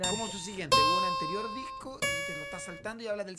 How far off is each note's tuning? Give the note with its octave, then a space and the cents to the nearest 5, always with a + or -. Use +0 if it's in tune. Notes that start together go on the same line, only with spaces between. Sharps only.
A#5 -35
C5 +20
C#5 +30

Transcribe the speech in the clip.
Arge- su siguiente, hubo un anterior disco y te lo estás saltando y hablas del